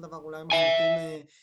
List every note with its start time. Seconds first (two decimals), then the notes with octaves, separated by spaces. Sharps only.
0.52 E5 G#5